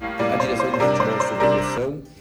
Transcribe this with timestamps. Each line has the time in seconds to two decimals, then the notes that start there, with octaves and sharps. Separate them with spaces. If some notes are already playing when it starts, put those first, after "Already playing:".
Already playing: A2 G3 A#3 F5
0.19 A2 G3 A#3 D5
0.40 C5
0.60 C5
0.74 C5
0.80 C3 G3 D4 A#4
0.94 D5
1.00 C5
1.20 C5
1.40 C3 G3 D4 A#4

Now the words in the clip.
A direção de futebol sob pressão